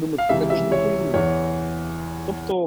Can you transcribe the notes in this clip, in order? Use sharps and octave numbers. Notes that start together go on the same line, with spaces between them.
F5
C#2 C3 E3 E5
E5
C#5
E2 E3 C#5